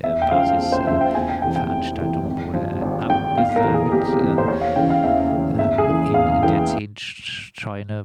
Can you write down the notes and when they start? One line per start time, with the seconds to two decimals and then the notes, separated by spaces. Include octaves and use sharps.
0.04 E2 E5
0.22 G5
0.31 C#3 F3 F5
0.59 E2
0.72 C5
0.86 C#3 F3 E5
1.01 G5
1.15 E2 G#5
1.29 G5
1.42 C3 E3 G5
1.56 G5
1.70 E2
1.98 C3 E3
2.25 G#1
2.54 G2 F3
2.81 G#1
3.09 G2 F3 G5
3.38 G1 F5
3.56 A#4
3.65 F2 C3 E3
3.74 G#4
3.92 G1 G4
4.20 F2 C3 E3
4.38 C5
4.48 E2 C#5
4.61 F5
4.76 C#3 E3 G5
4.90 F5
5.04 E2 E5
5.31 C#3 E3
5.59 E2 E5
5.78 G#4
5.88 C#3 E3
6.14 E2 F5
6.43 C#3 E3 G5